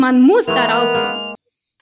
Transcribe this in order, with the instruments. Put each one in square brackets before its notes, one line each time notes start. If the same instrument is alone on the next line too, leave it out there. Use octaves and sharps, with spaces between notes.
[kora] E3 G#3 A3 [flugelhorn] B3 [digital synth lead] A#4 [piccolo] F7
[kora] G#3 A#3